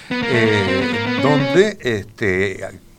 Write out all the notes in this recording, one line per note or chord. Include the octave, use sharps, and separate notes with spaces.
B3
A#3
A3
A#3
C4
B3
A#3
B3
C#4
C4
C#4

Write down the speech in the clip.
eh, donde este,